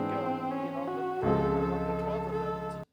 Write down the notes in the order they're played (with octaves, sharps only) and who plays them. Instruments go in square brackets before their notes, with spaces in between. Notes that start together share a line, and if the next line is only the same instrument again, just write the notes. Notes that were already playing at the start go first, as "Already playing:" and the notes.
Already playing: [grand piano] G#2 E3 G#3 B3 D4 [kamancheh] C4
[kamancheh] C#4
F#4
[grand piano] C#2 C#3 F3 G#3 C4 [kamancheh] A4
[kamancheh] A4
A4